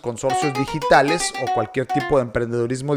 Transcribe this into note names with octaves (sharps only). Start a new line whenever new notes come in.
F#4
G4
G#4
A#4
B4
A4
G#4
G4
G4
F#4
F#4
F4